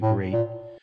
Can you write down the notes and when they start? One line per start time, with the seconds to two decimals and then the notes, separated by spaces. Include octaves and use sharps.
0.03 A2
0.33 A#2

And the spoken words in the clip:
great